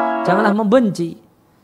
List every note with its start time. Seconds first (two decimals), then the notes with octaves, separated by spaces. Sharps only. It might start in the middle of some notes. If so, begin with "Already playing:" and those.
Already playing: A#3 C#4 E4 C#5
0.26 F#3 A#3 E4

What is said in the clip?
janganlah membenci